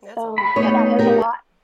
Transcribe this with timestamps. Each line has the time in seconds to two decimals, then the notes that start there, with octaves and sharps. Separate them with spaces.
0.38 B5
0.56 A3 B3 D#4 C#5
0.99 G4 A#4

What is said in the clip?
That's so yeah, Yeah, there's yeah. a lot.